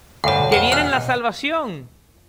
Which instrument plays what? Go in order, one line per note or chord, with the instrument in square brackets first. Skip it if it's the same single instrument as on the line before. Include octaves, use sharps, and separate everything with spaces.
[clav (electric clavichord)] D2 G2 [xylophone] C#5 F5
[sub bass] B2
[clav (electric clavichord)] F2 [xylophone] B4 F#5
[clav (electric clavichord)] E2 [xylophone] F6 F#6
[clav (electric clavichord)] D#5